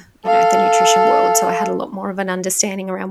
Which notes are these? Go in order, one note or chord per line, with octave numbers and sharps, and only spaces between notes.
A4 F5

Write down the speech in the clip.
you know the nutrition world so i had a lot more of an understanding around